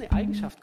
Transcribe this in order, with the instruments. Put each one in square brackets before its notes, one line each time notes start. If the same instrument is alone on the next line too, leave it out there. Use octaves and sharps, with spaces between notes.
[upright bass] G#3